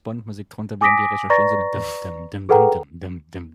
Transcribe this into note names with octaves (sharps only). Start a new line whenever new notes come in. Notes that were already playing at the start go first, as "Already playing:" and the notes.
G#5 D6 D#6 A#6 B6 D7
B4 D5 A#5 C#6 A6 A#6
G#4 A4 B4 F#5 G5 A#5